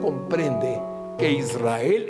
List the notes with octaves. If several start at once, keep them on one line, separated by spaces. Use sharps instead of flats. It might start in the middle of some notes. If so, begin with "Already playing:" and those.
Already playing: F#3 C#4 F#4
E4 G#4
F#3
B2 A#4